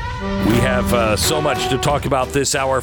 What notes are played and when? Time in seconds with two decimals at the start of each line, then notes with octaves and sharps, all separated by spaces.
0.21 G3
1.26 F#4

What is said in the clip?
We have uh, so much to talk about this hour.